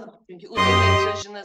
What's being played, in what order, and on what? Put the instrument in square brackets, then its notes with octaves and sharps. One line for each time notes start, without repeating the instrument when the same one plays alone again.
[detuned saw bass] F#2 [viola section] G4 D#5 [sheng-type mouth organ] C6